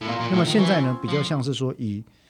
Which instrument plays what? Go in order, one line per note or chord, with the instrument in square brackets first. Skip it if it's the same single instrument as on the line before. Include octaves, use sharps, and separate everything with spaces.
[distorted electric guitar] A2
[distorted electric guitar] A#2 [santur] F4 F5
[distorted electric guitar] A#2
A2
D#3
[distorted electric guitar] E3 [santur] C#4 C#5
[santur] C4 C5
[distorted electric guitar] F3